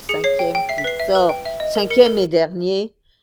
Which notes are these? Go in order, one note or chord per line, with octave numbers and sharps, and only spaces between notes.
G#4 C#7
C#5 C7
G5
G5
E5 C7
B6
B4 C7
E5
B4
G5
E5
D#5
A#4
A#4 C#7
A#4